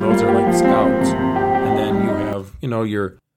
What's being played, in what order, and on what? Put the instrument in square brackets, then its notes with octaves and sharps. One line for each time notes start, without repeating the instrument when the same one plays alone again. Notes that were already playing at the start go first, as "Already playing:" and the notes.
Already playing: [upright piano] G3 A#3 F4
A#3
G4
F3
C4
C4
C3
C3
G4
G4
D#4
G3
D#4